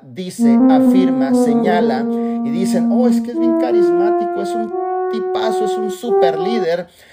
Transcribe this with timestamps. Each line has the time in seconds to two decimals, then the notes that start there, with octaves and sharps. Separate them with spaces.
0.38 A#3
0.60 C4
0.86 B3
0.94 C4
1.29 B3
1.46 A#3
1.63 G#3
1.71 A3
1.80 A#3
3.33 E4
3.69 F4
4.70 F#4
6.07 G4
6.33 G4
6.41 F#4